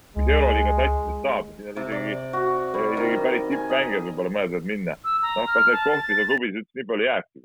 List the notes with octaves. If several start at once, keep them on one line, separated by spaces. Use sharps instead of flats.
C#2 G#3
C3
D5
F#4
G3
D#3
G#5
D#5
E6
A#5
F6
A5
A6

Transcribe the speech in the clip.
mis Euroliiga satsidest saab ja siin on isegi, isegi päris tippmängijad võib-olla mõeldavad minna. noh, kas neid kohti seal klubis üldse nii palju jääbki?